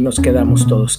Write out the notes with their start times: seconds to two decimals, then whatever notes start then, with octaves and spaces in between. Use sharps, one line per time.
0.17 E2 C#4
0.34 E2 C#4
0.49 B2
0.61 B2 B3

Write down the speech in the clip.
nos quedamos todos